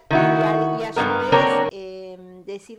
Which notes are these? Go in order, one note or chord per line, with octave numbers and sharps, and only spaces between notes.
D#3 E4 F#4
G2 A#2 B3 A#4
F#3 A#3 C4 D4 A#4 C#5